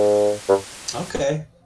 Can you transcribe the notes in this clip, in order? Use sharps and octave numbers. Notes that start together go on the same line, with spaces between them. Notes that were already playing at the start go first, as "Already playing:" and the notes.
Already playing: G#2
G2